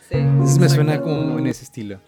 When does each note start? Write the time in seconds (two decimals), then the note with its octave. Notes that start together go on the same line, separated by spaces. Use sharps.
0.14 C#3 A#3
0.39 F4
0.65 C#4
0.90 C#4
1.16 D#3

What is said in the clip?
Sí, Entonces me suena exacto. como en ese estilo.